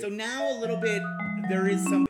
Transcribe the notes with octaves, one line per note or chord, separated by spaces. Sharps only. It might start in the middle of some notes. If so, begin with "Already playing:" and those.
A#6
E5
F3
F#6
D#6
G#3
F#3
E4
C#4